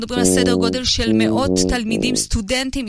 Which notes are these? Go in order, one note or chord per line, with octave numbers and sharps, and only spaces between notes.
F#2
A2
F#2
G#1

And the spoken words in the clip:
מדברים על סדר גודל של מאות תלמידים, סטודנטים